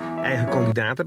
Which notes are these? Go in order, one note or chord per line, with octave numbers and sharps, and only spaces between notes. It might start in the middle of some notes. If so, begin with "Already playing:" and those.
Already playing: E2 E3
E5
C#3 F#3 C#5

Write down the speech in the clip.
eigen kandidaten.